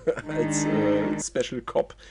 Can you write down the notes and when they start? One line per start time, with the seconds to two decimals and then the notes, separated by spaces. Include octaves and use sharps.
0.25 D#3 G#3 D4